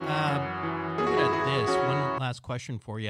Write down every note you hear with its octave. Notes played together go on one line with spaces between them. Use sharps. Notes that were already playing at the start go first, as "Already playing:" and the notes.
Already playing: F#2 E3 C#4 F#4
F#2
E3
F#2 G#4
F#4
E4 G#4
E3 E4 G#4
F#2 C#4 F#4